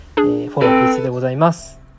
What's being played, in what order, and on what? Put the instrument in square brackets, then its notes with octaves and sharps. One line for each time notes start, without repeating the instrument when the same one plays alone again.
[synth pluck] D4 G#4
[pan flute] C4 [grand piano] A4 B4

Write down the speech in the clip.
えー、フォロー必須でございます。